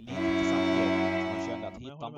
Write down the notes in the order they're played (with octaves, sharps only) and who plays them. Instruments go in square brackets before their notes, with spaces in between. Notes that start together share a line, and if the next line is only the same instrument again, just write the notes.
[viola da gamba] F#2 C#4 E4